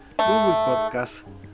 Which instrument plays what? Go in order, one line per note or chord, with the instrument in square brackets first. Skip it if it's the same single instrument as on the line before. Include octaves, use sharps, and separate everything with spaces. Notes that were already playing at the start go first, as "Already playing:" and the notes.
[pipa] A3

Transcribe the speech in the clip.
Google Podcast,